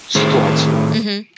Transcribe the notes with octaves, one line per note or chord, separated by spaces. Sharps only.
A2 D#3 G#4 C5